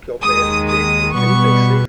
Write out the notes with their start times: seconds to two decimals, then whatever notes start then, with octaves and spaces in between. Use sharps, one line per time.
0.22 D#2 D#3 G#3 D#6
0.68 D#6
1.14 B2 G3 B3 C#6